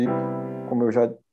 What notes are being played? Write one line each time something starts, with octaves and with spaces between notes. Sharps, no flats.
C3 G3 B3 E4